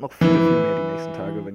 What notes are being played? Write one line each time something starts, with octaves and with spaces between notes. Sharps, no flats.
E3